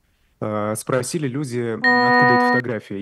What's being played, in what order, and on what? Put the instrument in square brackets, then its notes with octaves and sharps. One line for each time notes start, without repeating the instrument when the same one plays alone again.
[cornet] B3 [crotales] A#6